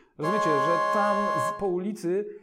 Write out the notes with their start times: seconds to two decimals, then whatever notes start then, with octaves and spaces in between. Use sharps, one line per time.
0.23 G#3 C#5 C6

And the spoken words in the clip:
Rozumiecie, że tam po ulicy